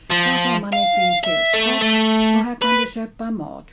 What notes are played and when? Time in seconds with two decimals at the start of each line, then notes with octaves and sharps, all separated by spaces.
0.10 F3
0.73 F5
1.24 E5
1.54 A3
1.82 A3
2.62 B4